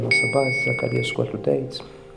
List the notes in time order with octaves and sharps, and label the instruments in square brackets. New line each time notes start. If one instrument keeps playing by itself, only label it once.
[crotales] C#7